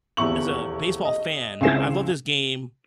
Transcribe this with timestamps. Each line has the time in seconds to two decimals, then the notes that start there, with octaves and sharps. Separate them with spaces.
0.17 D#1 E2 E4 C#6 F#7
1.05 D#5
1.61 C#2 C4 E4 G#5 C7 E7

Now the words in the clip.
as a baseball fan, I love this game.